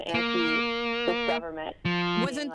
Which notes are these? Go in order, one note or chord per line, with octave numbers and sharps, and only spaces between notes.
A#3
F3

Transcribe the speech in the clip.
anti this government. Wasn't